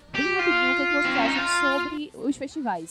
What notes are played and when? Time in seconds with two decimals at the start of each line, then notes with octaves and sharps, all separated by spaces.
0.15 G4
0.39 F4
1.05 C4
1.16 C#4
1.25 D#4
1.35 F4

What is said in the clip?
bem rapidinho, o que, é que vocês acham sobre os festivais.